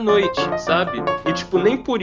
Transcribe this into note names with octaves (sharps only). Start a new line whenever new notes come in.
F2 D5
C5
D3 F3 C#5
D#5
F2 D5
D5
D3 F3
C#5
F2 C#5
D3 F3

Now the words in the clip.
noite, sabe? E tipo, nem por